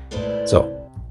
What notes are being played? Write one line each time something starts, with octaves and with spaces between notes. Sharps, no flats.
G#3 A3 E4 B4 C5 D5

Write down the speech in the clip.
So,